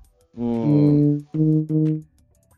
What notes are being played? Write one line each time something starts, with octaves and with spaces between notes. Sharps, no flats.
D3
D#3
D#3